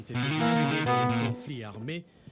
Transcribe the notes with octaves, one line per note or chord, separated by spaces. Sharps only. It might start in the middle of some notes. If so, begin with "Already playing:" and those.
B2
C#3
D#3
E3 A#3
D#3
C#3
D#3
B2 B3
A#2